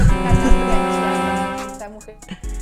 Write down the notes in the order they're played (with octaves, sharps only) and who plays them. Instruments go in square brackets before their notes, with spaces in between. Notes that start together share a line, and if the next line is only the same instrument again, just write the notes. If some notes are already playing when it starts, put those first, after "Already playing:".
[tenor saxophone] F#3 [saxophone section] G3 C4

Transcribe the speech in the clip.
Canábica en Chiapas, esta mujer